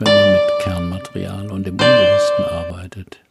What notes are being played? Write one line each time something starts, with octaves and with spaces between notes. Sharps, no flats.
D5
C5 D5